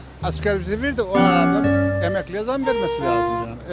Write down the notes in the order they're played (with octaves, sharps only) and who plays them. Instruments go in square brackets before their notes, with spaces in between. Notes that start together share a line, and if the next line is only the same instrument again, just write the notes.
[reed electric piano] D#2
[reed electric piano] F3 B3 [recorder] C#4 [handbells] G4 F#5 F#6
[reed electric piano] G2 [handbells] D5
[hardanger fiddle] A#4
F4